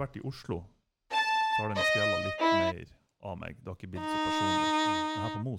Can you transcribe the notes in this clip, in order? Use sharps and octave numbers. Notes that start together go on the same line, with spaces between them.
A5
D#5
E4
D#4